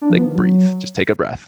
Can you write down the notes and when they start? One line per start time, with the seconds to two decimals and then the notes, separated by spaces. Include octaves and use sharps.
0.02 D4
0.10 F3
0.18 B3
0.27 D#3
0.35 F#3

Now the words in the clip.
like breathe, just take a breath.